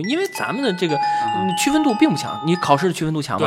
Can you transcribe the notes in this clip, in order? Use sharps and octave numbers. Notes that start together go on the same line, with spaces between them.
B6
A5
F#6
G#5
A6
F7
F#7
D#6
A5
D#6
A6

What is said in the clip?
因为咱们的这个、嗯区分度并不强，你考试的区分度强吗？